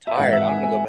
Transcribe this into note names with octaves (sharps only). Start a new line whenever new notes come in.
E5
G#1 G#2 E3 F#5
E5
G#5
G#5